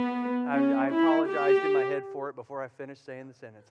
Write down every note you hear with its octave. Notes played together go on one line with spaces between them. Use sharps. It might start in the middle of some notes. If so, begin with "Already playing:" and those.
Already playing: B3
C#4
E4
G4